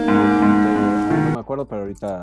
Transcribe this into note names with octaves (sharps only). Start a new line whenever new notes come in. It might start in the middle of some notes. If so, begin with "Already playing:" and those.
Already playing: A#3 D#4
G#2
G#2
G#2
D#3 D#4